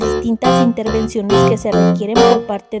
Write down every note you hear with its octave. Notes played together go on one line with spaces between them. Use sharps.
D2
C3 F3
D2
C3 F3
F2
C#3 F#3 A#3 D4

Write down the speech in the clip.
distintas intervenciones que se requieren por parte